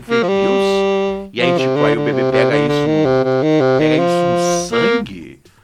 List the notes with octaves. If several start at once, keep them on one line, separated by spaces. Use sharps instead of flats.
A#3
F3
G3
F3
C3
D3
D3
C3
C3
D3
D3
D#3
C3
C3
D#3
C3
D#3
F3
A#3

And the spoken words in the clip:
fake news? E aí, tipo, aí o bebê pega isso no. Pega isso no sangue?